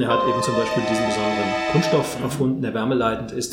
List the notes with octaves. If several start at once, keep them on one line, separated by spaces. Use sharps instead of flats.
C5 D#5 A5
E4 F#5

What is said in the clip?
Er hat eben zum Beispiel diesen besonderen Kunststoff erfunden, der wärmeleitend ist.